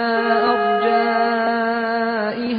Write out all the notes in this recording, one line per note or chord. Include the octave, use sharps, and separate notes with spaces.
G#4 F5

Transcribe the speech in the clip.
أرجائها.